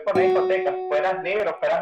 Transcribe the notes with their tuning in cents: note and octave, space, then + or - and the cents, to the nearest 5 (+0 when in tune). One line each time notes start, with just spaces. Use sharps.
F#4 +5